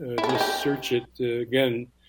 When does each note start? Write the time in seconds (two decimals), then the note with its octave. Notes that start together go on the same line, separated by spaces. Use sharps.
0.18 E4
0.24 A4
0.29 G#4
0.35 D#4
0.41 G4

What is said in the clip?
Uh, just search it uh, again